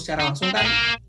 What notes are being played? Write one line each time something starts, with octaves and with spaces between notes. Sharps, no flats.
D#4
C4
G#3
A#3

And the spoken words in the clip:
secara langsung kan,